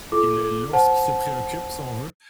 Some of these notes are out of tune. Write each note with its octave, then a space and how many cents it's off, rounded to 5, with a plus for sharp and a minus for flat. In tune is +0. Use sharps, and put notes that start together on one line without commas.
F4 -45 A4 -30 D6 +0
C5 +0 F#5 +0 A5 -25